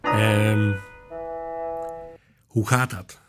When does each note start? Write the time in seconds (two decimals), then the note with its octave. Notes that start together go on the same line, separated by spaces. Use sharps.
0.04 D4 B4 A#5 D#6
1.11 E3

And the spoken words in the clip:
Um, hoe gaat dat?